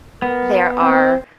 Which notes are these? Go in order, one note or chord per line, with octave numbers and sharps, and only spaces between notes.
B3 A#4
C4 C5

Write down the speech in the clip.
there are